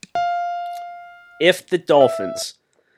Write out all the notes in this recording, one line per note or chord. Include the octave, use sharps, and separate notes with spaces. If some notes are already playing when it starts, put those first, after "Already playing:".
F5
D5
E5